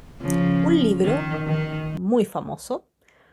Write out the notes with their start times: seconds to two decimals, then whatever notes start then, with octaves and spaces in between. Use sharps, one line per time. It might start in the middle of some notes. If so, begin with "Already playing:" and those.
0.21 C#3 F3
1.05 D#3
1.47 D#3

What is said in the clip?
un libro muy famoso,